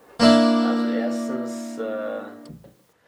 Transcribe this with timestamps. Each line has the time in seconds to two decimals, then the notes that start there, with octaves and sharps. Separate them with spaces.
0.20 A#3 D4 E4